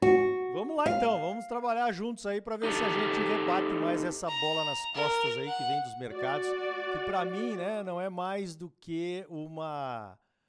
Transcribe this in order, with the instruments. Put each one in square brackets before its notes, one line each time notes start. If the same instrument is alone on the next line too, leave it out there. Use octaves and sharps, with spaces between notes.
[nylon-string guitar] F#4
F5
[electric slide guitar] D#4 G4 A4
[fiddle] A#5
A#4
F#5
[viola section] F#4 D5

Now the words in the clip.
Vamos lá então, vamos trabalhar juntos aí para ver se a gente rebate mais essa bola nas costas aí que vem dos mercados, que para mim, né, não é mais do que uma